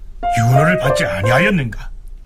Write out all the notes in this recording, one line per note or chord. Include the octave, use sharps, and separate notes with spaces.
F5
F5
D#5
C5
D5
C5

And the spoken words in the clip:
윤호를 받지 아니하였는가?